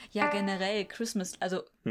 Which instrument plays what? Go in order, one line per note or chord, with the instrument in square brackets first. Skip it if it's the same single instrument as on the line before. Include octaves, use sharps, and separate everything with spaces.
[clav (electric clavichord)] D4